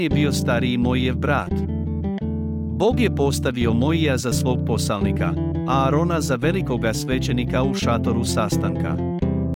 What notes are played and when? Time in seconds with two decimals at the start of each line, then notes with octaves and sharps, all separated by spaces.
0.11 F2 D3 G3
0.82 E2 D3
1.47 F3
1.51 E2 D3 G3
1.69 A3
1.87 A3
2.04 G3
2.21 E2 D3 A3
2.91 E2 D3
3.61 F2 D3
4.31 F2 D3
5.01 E2 D3 G3
5.19 E3
5.37 E3
5.55 E3
5.71 E2 D3
6.42 C2 C3 E3
6.59 D3
6.77 E3
6.94 D3
7.11 C2 C3 E3
7.29 D3
7.47 F3
7.64 G3
7.82 F2 C3 A3
8.05 G3
8.29 F3
8.52 F2 C3 E3
8.75 E3
8.98 F3
9.22 E2 C3 G3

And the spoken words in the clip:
je bio stariji Mojijev brat. Bog je postavio Mojija za svog posalnika, Arona za velikoga svećenika u šatoru sastanka.